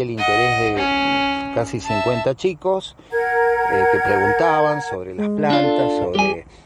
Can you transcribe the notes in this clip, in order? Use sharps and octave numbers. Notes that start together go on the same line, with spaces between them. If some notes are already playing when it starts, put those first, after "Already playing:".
D#5 F#5
C#4
E5 A5
A#4 F#5 A#5 G#6
G#3
D4 F4
A4
G3 G4 G#5